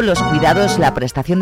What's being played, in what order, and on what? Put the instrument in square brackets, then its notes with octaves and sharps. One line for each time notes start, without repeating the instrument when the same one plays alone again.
[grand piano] C2 C#6 [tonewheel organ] B2 A#3 [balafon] F#3 [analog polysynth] F#5
[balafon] G3 A4